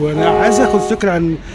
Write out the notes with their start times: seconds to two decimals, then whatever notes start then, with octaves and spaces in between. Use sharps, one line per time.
0.17 G#3 F#4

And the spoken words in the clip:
وأنا عايز آخد فكرة عن